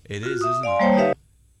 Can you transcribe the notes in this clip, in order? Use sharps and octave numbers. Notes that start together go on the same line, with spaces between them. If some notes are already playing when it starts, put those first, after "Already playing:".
F4 F#4
E5 D#6
D5 F5 G#5 C6
G3 A#3 C5 C#5 G5 A5
D#4 G4 B4 C#5 E5 F5